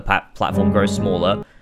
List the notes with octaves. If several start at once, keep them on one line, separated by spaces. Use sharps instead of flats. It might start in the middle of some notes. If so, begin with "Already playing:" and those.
F#2 C#3 G3 G#3
G#1 G#3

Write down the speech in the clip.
pa- platform grows smaller